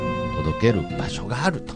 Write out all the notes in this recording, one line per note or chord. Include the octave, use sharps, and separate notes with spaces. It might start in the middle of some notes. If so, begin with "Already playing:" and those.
Already playing: C2 C3 F3 A#3 C5
F2 F3 C4 F4 F5